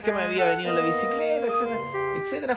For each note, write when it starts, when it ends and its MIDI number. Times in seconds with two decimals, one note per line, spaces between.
0.03 0.36 56
0.38 0.59 69
0.38 0.59 78
0.64 1.87 58
0.64 1.19 59
0.64 1.19 75
1.49 1.60 68
1.49 1.60 87
1.65 2.16 40
1.65 2.16 49
1.65 2.16 84
1.94 2.40 67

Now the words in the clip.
que me había venido la bicicleta, etcétera, etcétera,